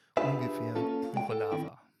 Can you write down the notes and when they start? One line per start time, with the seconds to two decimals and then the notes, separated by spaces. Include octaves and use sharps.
0.17 D4 F4 G4 G#4 B4 E5
0.75 A#3 C#4 F4 A4
1.14 G#3 G5
1.32 A4
1.51 D#3 C4 E4 G5